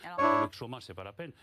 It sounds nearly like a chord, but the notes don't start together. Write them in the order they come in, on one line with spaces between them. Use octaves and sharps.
C#5 D4 E4